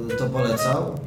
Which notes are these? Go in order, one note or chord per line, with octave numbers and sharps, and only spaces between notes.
B4
C#5
C#5
D#5